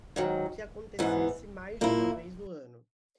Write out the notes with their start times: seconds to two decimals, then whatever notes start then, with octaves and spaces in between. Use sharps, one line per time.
0.16 G#2 D#3 F#3
0.99 G#2 E3 B3
1.81 A#2 A#3 E4